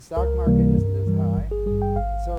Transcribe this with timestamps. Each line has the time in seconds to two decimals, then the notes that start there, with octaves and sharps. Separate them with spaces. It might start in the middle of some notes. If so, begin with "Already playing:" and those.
0.17 C#2 A#4
0.47 C3 E3 G3 A#3
0.77 G2
1.07 E3 G3
1.36 G#1
1.51 G#4
1.66 G2 G3 G#4
1.82 G5
1.96 G#1 F5